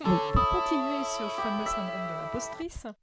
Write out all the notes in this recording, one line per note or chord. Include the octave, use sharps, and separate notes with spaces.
D3 A4 C#5
E4 D#6
G4
E5